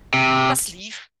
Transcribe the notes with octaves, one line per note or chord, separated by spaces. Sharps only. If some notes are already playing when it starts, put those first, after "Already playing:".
C3